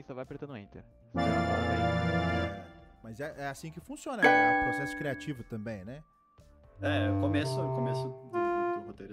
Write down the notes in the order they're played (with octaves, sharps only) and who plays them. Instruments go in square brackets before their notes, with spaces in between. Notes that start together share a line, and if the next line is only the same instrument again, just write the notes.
[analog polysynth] F2 A#2 E3 D5 F5 A6
[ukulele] D4 B4 G5 [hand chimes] G#6 C#7
[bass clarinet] G2
C3
F4